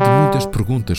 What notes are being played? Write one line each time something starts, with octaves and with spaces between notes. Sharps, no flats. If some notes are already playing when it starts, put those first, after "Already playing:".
Already playing: G3